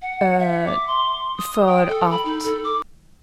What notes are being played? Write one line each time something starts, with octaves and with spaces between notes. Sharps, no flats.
F#5
E5
D6
C6
D#6
G5
A4
B5
D#4
A4
D6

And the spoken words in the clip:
Eh, för att